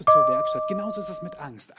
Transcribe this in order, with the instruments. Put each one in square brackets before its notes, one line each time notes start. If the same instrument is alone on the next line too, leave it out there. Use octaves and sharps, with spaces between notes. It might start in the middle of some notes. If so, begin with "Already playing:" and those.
[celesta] D#5 D6